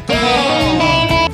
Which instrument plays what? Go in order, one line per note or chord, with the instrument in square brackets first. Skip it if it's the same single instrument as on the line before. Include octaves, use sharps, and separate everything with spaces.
[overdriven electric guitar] A#3
B3
C#4
D#4
E4
E4